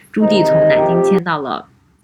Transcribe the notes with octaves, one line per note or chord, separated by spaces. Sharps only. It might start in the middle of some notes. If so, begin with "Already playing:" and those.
C3 D#3 G#3 D#4
C3 D#3 G#3
C3 F3 G#3 G4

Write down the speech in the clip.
朱棣从南京迁到了